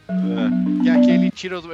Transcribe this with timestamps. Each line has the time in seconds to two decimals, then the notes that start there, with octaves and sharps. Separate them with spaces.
0.09 F#3
0.23 D4
0.38 B3
0.52 F#3
0.66 D4
0.80 B3
0.95 B3 D5
1.09 F#3